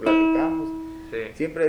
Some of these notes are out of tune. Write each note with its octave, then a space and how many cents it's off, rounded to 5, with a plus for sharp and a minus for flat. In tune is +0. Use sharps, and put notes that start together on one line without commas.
E4 -35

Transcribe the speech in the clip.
platicamos. Siempre